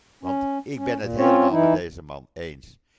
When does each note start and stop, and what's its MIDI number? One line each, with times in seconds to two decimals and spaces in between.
0.23 0.58 61
0.77 0.96 61
0.98 1.17 46
1.18 1.48 60
1.18 1.48 61
1.18 1.48 65
1.18 1.48 73
1.51 1.74 52
1.51 1.74 63
1.51 1.74 64